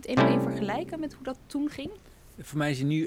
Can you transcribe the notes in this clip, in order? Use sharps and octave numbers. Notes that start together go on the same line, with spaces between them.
C3 G3 A3 C#4 E4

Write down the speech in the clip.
het één op één vergelijken met hoe dat toen ging? Voor mij is die nu